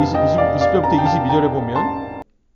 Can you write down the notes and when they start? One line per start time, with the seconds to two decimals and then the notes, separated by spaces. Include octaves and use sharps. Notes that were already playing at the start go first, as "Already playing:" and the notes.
Already playing: F1 C3 F5 A5
0.14 D#5 G5
0.38 D5 F5
0.61 D5 F5
0.84 A#5
0.91 A5
0.98 G5
1.05 F5 A5
1.29 G5 A#5
1.75 A5 C6